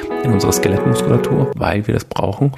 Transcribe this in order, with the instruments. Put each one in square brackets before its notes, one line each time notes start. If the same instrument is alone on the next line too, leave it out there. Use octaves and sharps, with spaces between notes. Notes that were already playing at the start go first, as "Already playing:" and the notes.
Already playing: [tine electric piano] D#4 E4 F#4 G#4
[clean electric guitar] B3 [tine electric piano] E4 G#4
[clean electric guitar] B3
[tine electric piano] G#4 B4
[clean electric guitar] F#3
[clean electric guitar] B2 [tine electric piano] A4 C#5
[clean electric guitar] F#3
[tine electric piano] G#4 B4
[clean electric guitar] B2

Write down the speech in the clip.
in unserer Skelettmuskulatur, weil wir das brauchen.